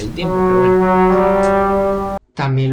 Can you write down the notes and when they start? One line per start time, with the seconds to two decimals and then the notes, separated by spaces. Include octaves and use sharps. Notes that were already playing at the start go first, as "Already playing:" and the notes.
0.22 F#3
0.80 F#3
1.10 G3
1.68 G3